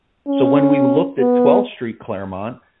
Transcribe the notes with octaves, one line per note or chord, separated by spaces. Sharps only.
C#4
B3